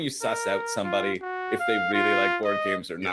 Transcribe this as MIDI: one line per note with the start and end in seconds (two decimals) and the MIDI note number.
0.22 0.76 70
0.84 1.11 65
1.22 1.59 66
1.59 1.90 77
1.93 2.39 65
2.44 2.76 75